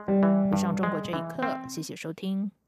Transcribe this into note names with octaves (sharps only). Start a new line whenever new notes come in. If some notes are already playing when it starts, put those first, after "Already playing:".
Already playing: G#3
G3
E3
G2
G#3
E3
C4